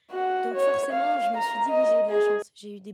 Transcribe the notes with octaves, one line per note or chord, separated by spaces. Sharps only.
F#4 F#5
C#5
F5
A#5
D#5
G#4